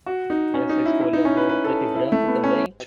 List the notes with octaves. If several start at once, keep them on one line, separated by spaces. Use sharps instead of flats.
F#4
D#4
C#4
D#4
E4
E4
D#4
C#4
B4
B4
A4
E4
A3
B3
C#4